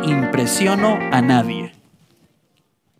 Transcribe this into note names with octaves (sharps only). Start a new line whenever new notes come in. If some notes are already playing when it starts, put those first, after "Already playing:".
Already playing: F#3 A#3 C#4
F4
D4
D4
D4
D4
D#4
F3 A#3 C#4 F#4
G4
G4
C#4
C#4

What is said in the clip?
impresiono a nadie.